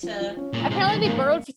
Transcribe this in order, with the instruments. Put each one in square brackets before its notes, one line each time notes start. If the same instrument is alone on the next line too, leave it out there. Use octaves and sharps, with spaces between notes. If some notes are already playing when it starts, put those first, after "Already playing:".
[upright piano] F3
F3
C#4
[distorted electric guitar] A#2 [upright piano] G#3
[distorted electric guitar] C3 [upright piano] G#3
[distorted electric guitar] D#3 [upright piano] G#3
[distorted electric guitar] G#2 [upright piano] A#3
[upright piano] A#3